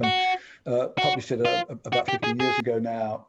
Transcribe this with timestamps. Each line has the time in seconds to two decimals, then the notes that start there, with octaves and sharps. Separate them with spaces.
0.04 F#4
0.98 F#4
1.45 F4
1.93 F#4
2.08 G4
2.24 G#4
2.40 G#4